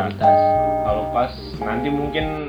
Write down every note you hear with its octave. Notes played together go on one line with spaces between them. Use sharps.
D4 G#4 D#5 G5
A#3 F4 G#4 F5 G#5